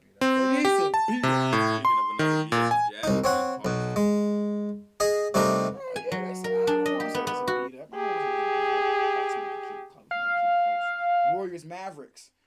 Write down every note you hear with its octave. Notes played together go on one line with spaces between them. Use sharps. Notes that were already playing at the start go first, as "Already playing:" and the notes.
C4
G4
A5
C3
A2
C6
D#3
A#2
G#5
C2 D#4
C4 C#5 F#5
B1 B2
G#3
G#4 D#5
C3 G3 A3 D4 D#4 A#4
G#5
F#3
A#4
D4
D#5
G4
B3
B3
F#4
G4 G#4
F5